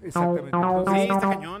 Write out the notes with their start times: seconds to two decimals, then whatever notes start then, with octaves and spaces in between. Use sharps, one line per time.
0.16 F3
0.53 F3
0.63 F#3
0.87 G3
1.10 G3
1.23 G3